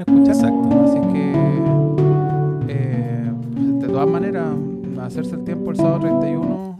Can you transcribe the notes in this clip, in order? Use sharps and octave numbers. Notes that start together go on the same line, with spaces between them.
A#3 C#4
A#3
C#4 D4
F#3
D3 E4
D3
D3 F#4
D3
B2
A#3
A#3
C#4
F#3 G4
A#3
F#3
F#3
B3
G3
D3 E4
B3
A#3 D4